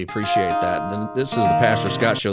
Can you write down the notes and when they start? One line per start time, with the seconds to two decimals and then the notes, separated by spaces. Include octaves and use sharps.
0.08 G#4
0.23 F4
0.35 F4
0.50 D#4
1.32 A#3
1.45 D#3
1.71 A#2
1.86 C3
2.00 C3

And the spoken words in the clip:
Appreciate that. Then this is the Pastor Scott Show.